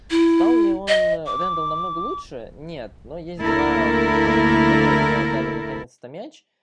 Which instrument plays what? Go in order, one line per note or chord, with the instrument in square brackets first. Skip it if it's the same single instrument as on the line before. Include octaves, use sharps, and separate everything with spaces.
[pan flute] E4
D#5
D6
[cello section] D2 D3 A#3 E4 A4 A#4